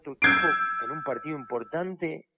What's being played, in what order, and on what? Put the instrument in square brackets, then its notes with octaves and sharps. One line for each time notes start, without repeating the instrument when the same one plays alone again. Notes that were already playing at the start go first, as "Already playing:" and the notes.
[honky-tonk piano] E6 G6 G#6 C7 D7